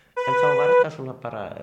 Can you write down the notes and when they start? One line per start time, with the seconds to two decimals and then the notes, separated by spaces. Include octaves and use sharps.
0.16 B4